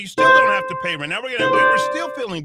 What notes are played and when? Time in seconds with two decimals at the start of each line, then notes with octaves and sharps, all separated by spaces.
0.18 C5
1.39 C5
1.53 D5